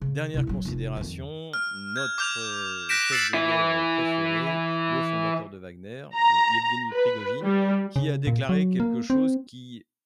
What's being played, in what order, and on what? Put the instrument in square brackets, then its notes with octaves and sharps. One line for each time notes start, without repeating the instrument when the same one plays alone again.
[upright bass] C#3
C3 E4
A#1 F#3
F1 F4
F2 D#3
[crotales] F6
G6 G#6
D6 F6 G6 F7
F#6 G6 A#6 B6 D7 E7
E6 A6 C7 C#7 E7 F#7
[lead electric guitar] E3 E4
[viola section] A#5
B4
G3
[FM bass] C#3
A#2
F#3
A#3
C4